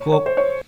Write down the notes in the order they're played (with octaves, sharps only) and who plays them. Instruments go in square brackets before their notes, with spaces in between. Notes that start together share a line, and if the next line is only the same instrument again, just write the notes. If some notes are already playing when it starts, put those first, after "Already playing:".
Already playing: [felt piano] C#5
C#5
C5
C#5